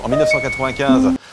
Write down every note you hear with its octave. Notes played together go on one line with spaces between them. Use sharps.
D#5
C#7
C4